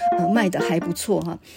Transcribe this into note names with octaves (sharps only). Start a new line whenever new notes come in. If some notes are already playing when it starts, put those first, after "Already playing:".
Already playing: F5
F4 A#4
D4
F4 A#4
D4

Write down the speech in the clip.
呃，卖的还不错哈。